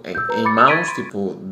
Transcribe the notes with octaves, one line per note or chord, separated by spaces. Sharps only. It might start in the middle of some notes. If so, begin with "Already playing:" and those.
E6 G6
B4 A#5
B5 D6 A6 C#7
C#6 G#6 A6 B6 D7 D#7
C6